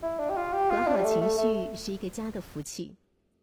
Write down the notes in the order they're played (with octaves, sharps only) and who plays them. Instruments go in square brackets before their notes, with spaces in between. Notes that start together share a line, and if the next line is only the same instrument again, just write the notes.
[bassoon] E4
D4
G4
F4
G4
F4
D4
G3
A3
A3
A3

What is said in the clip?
管好情绪是一个家的福气，